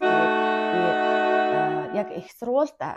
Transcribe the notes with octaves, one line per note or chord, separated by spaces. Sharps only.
A3 D#4 F#4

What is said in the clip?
Тэгээд би яг их сургуульд